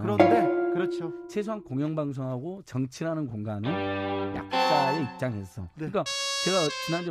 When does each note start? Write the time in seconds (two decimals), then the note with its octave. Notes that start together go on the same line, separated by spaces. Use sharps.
0.20 E4 F4 C#5 F5
3.65 G2 G3 G4
4.53 F#3 C4 A5
6.07 C#5
6.69 C5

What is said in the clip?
그런데 그렇죠. 최소한 공영방송하고 정치라는 공간은 약자의 입장에서. 네. 그러니까 제가 지난주에